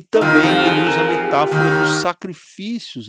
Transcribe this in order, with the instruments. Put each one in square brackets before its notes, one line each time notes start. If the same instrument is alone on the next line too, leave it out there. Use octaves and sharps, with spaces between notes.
[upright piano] D#4
[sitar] D#2 D#3 [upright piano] F4
[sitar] F2 F3 [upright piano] G4
[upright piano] G#4
G#4
A#4
G#4
G4
F4
G4
[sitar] D#2 D#3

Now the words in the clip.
também ele usa a metáfora dos sacrifícios